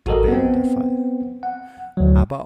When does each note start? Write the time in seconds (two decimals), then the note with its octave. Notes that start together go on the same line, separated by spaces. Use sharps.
0.06 A1 F#4 G4 A4 A#4 D#5
0.28 B3 C4
1.43 F#5
1.97 D2 F#3